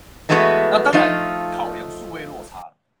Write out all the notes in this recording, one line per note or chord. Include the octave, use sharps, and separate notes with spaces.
E3 G#3 A3 B3 F4 F#4
F3 A3 D#4 F4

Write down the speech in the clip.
那当然考量数位落差，